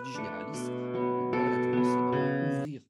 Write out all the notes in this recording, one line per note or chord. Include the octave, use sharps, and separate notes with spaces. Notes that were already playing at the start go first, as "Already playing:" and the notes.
Already playing: B4
A3 D4
B2
F#3 B3
B2 A4
F#3 B3
C#3